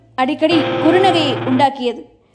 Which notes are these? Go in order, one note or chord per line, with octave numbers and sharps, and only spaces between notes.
A#2 C4 E4 F4